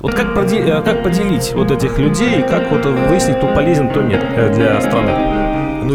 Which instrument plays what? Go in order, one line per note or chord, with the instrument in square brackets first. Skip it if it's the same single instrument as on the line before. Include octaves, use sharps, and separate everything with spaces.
[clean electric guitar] A#3
F3 G#3
C3
F3 G#3
C3 A#3
F3 G#3
C3
F3 G#3
A#2
F3 G#3
A#3
A#2 C4
C4
F3 G#3 C4
A#3
C4
A#2 A#3
F3 G#3 C4
A#2 C4
F3 G#3
C3
D#3 G#3
C3 A#3 C#4
D#3 G#3
C3 C#4 F4
C4 D#4
D#3 G#3 A#3 C#4
C4 D#4
C3 D#4 G4
D#3 G#3
C#3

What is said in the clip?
Вот как, э, как поделить вот этих людей, как вот выяснить, кто полезен, кто нет э, для страны? Ну,